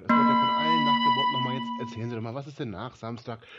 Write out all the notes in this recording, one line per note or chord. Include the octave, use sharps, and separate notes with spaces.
A#3 B5